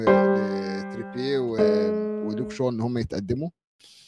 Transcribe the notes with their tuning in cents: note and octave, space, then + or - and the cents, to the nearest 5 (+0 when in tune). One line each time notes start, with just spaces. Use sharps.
G3 +0 G4 +15 C5 +0
G#3 +40 D#5 -30